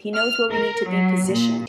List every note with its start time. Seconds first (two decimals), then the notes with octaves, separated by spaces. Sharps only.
0.14 F6
0.51 A#4
0.87 F#3
1.29 A#2